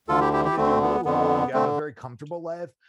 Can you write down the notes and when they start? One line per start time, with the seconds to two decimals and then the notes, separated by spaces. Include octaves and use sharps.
0.08 D2 D3 F4 A4
0.21 E4 G4
0.33 E4 G4
0.45 E4 G4
0.57 D2 D3 A3 C4
0.82 B3
1.05 F2 D3 B3
1.53 D3 A3 C4